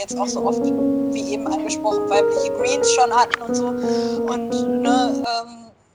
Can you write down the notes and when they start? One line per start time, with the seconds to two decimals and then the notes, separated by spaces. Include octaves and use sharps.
0.10 B3
0.27 A#3
0.38 A#3
0.44 B3
0.61 C#4
0.78 C#4
1.46 D#4
1.69 D#4
1.91 G#4
2.14 A#4
2.36 C#5
2.59 B4
2.82 A#4
3.49 B3
3.83 A#3
4.17 A#3
4.34 A#3
4.50 B3
4.68 B3
4.85 C#4